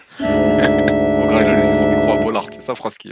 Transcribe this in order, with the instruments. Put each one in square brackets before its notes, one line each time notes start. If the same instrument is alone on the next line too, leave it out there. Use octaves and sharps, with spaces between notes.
[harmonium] D2 G#2 D4 E5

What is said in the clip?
Bokar, il a laissé son micro à Bollard, c'est ça, Fraski.